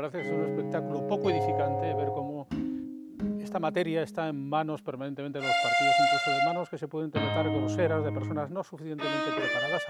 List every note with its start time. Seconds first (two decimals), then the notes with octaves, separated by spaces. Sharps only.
0.18 C#3 G3 D#4
1.24 G#2 C5 F#5 A#5
2.51 C4 D#4
3.20 G#3
5.42 F5
7.16 G#2 D#4
9.00 D#4
9.40 D5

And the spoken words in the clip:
verdad es que es un espectáculo poco edificante ver cómo esta materia está en manos permanentemente de los partidos, incluso de manos que se pueden interpretar groseras, de personas no suficientemente preparadas,